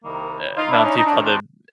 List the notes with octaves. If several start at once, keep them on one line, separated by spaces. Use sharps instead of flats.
C2 C3 D#3 G3 A#3
D#4 F4
D4 E4
C#4 D#4
D#4
D4
D2 C3 D#3 C#4
C4 D4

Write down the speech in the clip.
Eh, när han typ hade